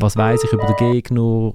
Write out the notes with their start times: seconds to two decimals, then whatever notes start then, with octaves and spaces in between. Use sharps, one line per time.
0.17 A4 A#5 D#6
0.59 D5 D#5 F#5 B5